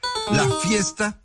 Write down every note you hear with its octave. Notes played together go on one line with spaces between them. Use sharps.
B4
A4
G#3
G4
D#4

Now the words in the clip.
la fiesta